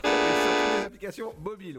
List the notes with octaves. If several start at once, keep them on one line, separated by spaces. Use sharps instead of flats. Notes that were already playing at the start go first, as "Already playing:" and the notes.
A#2 A3 B3 D4 G#4